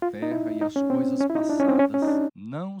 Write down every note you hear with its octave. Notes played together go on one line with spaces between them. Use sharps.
F4
D#4
E4
D#4
C#4
C4
C#4
E4
D#4
D4
C#4
C4
C#4
C#4
D#4
D4